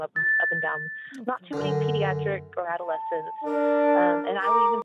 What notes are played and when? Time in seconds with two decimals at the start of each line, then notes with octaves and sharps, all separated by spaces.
0.16 A6
1.53 F#2 D3
2.76 A5
3.44 D4 A#4
4.41 A#4 D6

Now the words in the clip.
up, up and down, not too many pediatric or adolescents. Um, and I would even